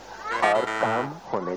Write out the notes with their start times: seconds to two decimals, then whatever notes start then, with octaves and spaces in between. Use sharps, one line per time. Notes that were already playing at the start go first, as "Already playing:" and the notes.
0.30 A#2
0.42 F3
0.54 B2
0.66 A2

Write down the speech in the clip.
और काम होने